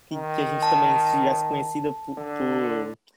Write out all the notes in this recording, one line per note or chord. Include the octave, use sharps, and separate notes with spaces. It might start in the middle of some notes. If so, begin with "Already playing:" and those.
D#3
A5
D3